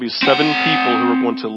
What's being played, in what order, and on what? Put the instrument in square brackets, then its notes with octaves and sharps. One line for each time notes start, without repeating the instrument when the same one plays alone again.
[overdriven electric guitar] C4 F#5